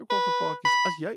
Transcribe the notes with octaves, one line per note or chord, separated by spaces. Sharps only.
B4
B5